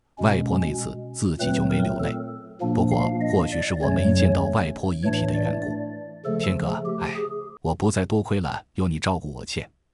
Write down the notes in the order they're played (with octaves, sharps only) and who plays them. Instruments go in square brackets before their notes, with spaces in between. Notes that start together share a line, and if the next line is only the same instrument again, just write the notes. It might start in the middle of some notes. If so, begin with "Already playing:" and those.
[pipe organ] B2 G#3 C#4
A#2 F#3 A3 C4 B4
A#4
A4
A#2 F3 A#3 D4
F5
D#5
D5
F#2 C#3 F#3 A3 C#4 C#5
A2 E3 A3 D4 C#5
D5
C#3 F3 A3 A4
G4
G#4